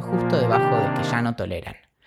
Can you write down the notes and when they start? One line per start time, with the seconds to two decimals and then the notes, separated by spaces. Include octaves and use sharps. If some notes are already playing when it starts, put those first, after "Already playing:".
Already playing: A#2 F3 A#3
0.51 C3 D#3 A#3 D4 G4